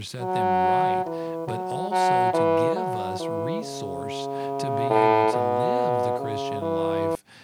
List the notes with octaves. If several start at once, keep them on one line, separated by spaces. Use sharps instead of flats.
F#3
E3
F#3
F#3
E3
F#3
E3
C#3
A2
B2
C#3
E3